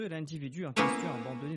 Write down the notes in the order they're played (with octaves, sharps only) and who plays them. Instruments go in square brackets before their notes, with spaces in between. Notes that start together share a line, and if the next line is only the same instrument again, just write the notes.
[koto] A#3 B3 C#4 E4 B4 C#5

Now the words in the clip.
l'individu en question a abandonné